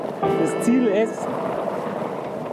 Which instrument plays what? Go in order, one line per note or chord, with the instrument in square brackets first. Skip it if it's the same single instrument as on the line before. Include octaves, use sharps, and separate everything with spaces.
[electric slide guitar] E2 E3 G3 [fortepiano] G4 [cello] A4